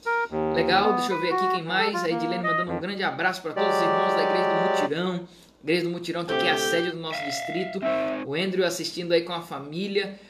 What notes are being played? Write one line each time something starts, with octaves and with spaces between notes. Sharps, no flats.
A#4
D#2
B3
B4
F#4
E3
A4
F4
A#3
D#5
F2
F#3 G#3 G4 D5
D2 C3 A3 G4 G6
E5 F5
C4 D#4 C5 E5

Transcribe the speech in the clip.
Legal, deixa eu ver aqui quem mais. A Edilene mandando um grande abraço para todos os irmãos da Igreja do Mutirão. Igreja do Mutirão aqui que é a sede do nosso distrito. O Andrew assistindo aí com a família.